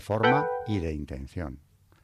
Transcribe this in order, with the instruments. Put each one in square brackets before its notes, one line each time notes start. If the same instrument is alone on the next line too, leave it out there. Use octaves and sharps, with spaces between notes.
[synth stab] A4 B4 F#5 G5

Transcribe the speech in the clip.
forma y de intención.